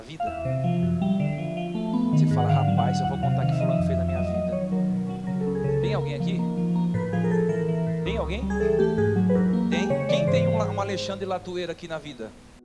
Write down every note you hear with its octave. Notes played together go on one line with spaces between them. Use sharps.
F5
E2 E5
C3
F3
F#2
G3
D3
F3
F3
A3
B3
D#3
G#2
F#5
D3 F5
F#3
F#5
F#3
E2 F#5
C3 F5
D#3 F5
E5
F3 D#5
E5
F2
F3
E5
F#3 D#5
F#3 D#5
D#3 C#5
F#3 A#4
B2
F#3
C#3 A#4
A4
C#2
G#4
C#3 A4
A#3 A#4
A#3
F3
A#3
F3
A#3
A2 B4
F3 G#4
A#4
A2 A4
E3 A#4
E3
A2
C#2
C#2
G3
G#4
E3 A4
A3 G4
G#2 G#4
F#3
B4
E2 A#4
A#3
G#3 G4
C#3 C#5
E3 D5
G#2 C5
G3
G#2